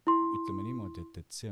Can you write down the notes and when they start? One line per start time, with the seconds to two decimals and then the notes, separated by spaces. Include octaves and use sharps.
0.07 E4 C6